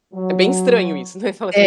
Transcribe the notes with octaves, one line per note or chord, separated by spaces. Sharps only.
F#3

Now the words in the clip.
É bem estranho isso, né? Fala assim, é.